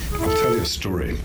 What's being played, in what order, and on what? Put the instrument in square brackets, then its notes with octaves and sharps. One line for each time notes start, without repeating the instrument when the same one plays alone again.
[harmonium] G#4
E4
A4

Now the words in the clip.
I'll tell you a story.